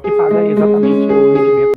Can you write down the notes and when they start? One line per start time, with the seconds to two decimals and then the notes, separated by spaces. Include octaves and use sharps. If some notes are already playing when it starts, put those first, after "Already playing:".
0.04 G#4
0.31 G#3
0.57 G#3
0.83 C#4
1.09 G#4
1.35 G#4